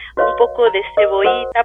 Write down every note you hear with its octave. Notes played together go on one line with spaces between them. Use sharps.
F#4 B4 C#5 D#5 F5 C6
A#5
A#4 D#5
F#4 A#4 C5 F#5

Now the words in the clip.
un poco de cebollita,